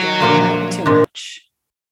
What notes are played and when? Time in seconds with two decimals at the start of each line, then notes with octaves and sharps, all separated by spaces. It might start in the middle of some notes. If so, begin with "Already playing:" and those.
Already playing: F#3
0.20 A#2 F3 A#3 D4
0.86 A#2 F3 G#3 D4